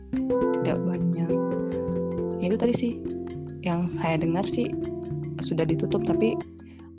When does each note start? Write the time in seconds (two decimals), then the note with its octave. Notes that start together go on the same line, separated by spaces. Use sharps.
0.13 C4
0.30 B4
0.41 C4 F4 A4
0.71 F3
1.01 F3
1.29 C4 G4 B4
1.51 A4 C5
1.59 C4
1.73 G4 B4
1.88 F3
1.96 G4 B4
2.18 F3 F4 A4
2.46 C4
2.77 C4
2.91 E4
3.05 C4 F4
3.35 D3
3.64 A3
3.86 F4
3.93 D3 E4
4.19 E4
4.22 C4 F4
4.44 F4
4.52 D3 E4
4.73 E4
4.81 A3 F4
5.10 D3
5.40 C4
5.69 D3 E4 G4
5.91 F4
5.99 A3
6.08 E4
6.14 F4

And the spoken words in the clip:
Tidak banyak. Ya, itu tadi sih. Yang saya dengar sih sudah ditutup tapi